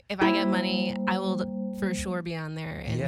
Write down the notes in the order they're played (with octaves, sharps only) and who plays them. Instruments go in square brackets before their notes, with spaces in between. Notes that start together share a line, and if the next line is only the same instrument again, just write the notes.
[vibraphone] G3 A#3 C5 [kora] E4 E5 G5